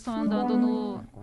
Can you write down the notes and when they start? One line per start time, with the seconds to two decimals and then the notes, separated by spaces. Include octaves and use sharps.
0.16 D4
0.26 G#3
0.35 B3